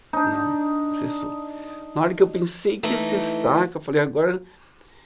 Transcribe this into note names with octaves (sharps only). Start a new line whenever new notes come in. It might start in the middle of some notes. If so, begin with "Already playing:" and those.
D4 D#4
E3 A3 D#4